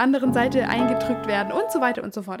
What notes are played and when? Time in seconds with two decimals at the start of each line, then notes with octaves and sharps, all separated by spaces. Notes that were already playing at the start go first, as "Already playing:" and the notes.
0.25 F#1 F#3 G#3
0.77 G#4 A4 E5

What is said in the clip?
anderen Seite eingedrückt werden und so weiter und so fort.